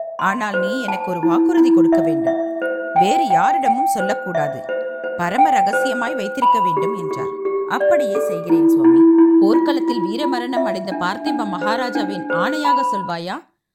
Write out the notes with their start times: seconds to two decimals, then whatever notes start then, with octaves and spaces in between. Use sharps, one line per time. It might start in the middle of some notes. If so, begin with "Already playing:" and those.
Already playing: E5
0.19 C6
0.54 C5
0.88 A5
1.23 E4
1.57 E4
1.92 E5
2.27 E5
2.62 C5
2.96 G5
3.30 G5
3.65 G5
4.00 C5
4.35 E5
4.69 C5
5.04 C5
5.38 G5
5.73 C5
6.07 C5
6.42 B5
6.77 G4
7.11 G4
7.45 G4
7.80 D5
8.15 A4
8.50 E4
8.84 E4
9.18 E4
9.54 F4
9.88 F4
10.23 F4
10.57 E5
10.92 D4
11.27 D4
11.61 C5
11.95 D4
12.30 C5
12.65 B5